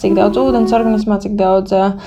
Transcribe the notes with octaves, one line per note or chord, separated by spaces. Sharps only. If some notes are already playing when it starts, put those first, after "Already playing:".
E4
F#4
F#4
F#4